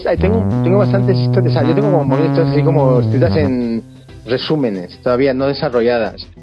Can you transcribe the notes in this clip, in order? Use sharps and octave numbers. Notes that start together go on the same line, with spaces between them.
E2
F#2
G2
B2
B2
C#3
D3
C#3
C#3
B2
A2
B2
G2
G2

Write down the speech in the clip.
tengo, tengo bastantes historias, o sea, yo tengo como historias así como escritas en resúmenes, todavía no desarrolladas.